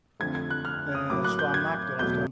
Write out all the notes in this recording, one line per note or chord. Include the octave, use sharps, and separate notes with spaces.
F2 D3 F3 A3 G#6
G#6
F#6
F6
D#6
A2 F#3 A#3 D6
F#6
G6
G#6
E2 B2 F#3 A3 G6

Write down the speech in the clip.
ε, στο ανάκτορα αυτό εν